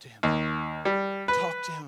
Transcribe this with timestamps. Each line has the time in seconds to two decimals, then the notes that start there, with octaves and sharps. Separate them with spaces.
0.23 D#2
0.85 G3
1.28 B4